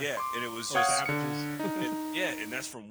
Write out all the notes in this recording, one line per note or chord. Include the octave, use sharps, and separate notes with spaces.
C6 D6
C#5 F5 F#5 D#6 F6 G#6
D3 C#7
D#4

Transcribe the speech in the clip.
Yeah, and it was or just Babbage's. and, yeah, and that's from